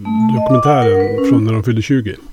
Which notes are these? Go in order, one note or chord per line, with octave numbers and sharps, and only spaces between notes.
A3
A5
D#5
D6
F#5
A#4
B4
C#4